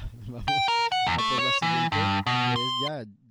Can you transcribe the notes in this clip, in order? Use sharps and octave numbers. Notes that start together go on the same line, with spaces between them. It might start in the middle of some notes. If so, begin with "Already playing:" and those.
G5
A#4
F#5
E2
A3
C#5
E3
G2
B2
C6